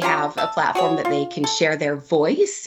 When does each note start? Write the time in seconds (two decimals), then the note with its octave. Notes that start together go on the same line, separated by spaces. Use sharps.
0.02 C#4 F4 G4 A#5
0.38 E5 A5
0.75 F#4 G#4 C#5
1.05 F4
1.44 A4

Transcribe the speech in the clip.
have a platform that they can share their voice.